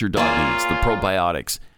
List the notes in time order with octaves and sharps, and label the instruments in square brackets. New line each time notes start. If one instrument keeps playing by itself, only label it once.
[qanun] A#3 [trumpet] F4 [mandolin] G#4 C#5 D5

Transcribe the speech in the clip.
your dog needs, the probiotics,